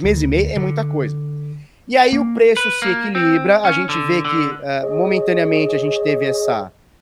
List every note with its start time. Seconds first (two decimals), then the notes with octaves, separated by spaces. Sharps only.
0.04 D2
0.57 D3
2.13 A#3
2.57 B4
2.82 A#3
3.15 C4
3.65 C#4
3.89 D3
4.25 D3
4.83 G#4 C#5 D#5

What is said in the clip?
meses e meio, é muita coisa. E aí o preço se equilibra, a gente vê que uh, momentaneamente a gente teve essa,